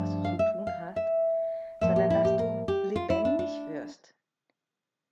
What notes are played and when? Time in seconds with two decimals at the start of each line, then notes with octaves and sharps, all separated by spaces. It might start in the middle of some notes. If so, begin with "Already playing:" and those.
Already playing: G2 F3 A3 D4
0.25 F5
0.39 E5
0.67 F5
0.96 E5
1.81 A2 F3 A#3 E5
1.96 G4
2.10 E4
2.25 G4
2.39 A#4
2.68 G4
2.96 F4
3.10 E4
3.25 D4
3.39 D4